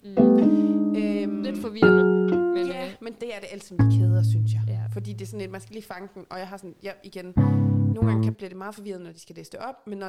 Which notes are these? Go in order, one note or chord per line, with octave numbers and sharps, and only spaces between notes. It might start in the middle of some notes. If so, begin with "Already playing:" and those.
G3 A3 B3
G#3 D4 D#4
F#3 F#4 G#4 F6
F4
A2 C#4
G#2 C#3 B3
A2